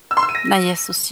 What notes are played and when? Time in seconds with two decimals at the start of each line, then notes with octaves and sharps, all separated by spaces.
0.11 E6
0.17 C6
0.23 E6
0.29 D#7
0.35 A#6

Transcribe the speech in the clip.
när Jesus